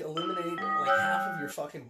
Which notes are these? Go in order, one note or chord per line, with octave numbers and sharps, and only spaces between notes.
E4
G3 D#6
C#5 G5 E6 F#6 G6